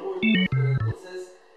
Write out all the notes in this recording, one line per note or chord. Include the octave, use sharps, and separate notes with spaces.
A3
F#3
C3
A2